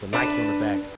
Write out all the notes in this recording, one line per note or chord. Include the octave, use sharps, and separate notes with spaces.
D4 B4 A5